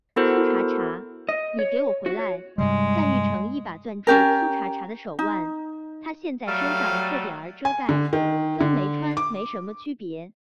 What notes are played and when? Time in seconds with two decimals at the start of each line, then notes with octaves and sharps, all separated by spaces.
0.16 B3 E4 F#4 A4 A#4 C5
1.29 D#5
1.59 C#5
2.06 F#4
2.19 C#5
2.58 G2 C3 G3 G#3
4.07 C#4 G4 A#4
5.19 D#4
6.48 F#3 G3 A3 F5
7.65 G#5
7.89 D3
8.13 D#3
8.61 D3
9.17 D6